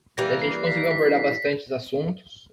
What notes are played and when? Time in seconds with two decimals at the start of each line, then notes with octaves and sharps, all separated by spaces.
0.17 E3 G3 A#3 A#6
0.42 C7
0.67 B6
0.91 B6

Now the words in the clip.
a gente conseguiu abordar bastantes assuntos.